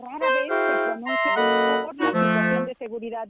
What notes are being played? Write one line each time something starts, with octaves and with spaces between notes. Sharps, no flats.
C5
E4 F#4 G#4 C5 F5 G5
E5 A#5 C6
F#2 A#3 A4 D#5 F#5 B5
A#2 D#4 E4 F#4
F3 A3